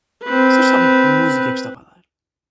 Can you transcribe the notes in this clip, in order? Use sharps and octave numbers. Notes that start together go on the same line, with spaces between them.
C4 B4